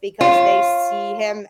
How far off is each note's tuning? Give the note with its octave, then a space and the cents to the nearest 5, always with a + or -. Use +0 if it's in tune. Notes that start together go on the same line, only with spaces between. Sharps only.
F4 +0 C#5 -35